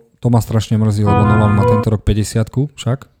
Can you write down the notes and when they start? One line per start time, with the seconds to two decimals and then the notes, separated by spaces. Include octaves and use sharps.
1.07 F1 B2 E3 B3
1.24 F4
1.44 A#2 F4
1.60 B4